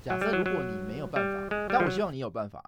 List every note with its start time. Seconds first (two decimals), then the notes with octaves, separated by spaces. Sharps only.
0.10 F#3
0.21 G3
0.33 F#3
0.46 F#3
1.16 G3
1.51 G#3
1.70 G3
1.80 F3
1.87 F#3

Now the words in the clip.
假设如果你没有办法，但我希望你有办法。